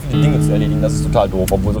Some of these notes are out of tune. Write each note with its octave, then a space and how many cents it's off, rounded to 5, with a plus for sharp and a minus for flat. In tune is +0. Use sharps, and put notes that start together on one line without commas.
D#3 -40 A3 -40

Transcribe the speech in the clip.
viele Dinge zu erledigen. Das ist total doof, obwohl so